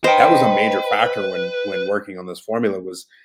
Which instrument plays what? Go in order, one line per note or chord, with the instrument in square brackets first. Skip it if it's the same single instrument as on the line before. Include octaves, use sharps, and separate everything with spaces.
[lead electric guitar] B4 [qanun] C5 [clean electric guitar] D#5 G5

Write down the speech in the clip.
that was a major factor when when working on this formula was